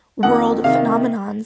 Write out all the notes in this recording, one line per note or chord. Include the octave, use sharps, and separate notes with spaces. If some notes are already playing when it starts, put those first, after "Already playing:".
F2 D#3 A#3 F#5
C3 D#3 F5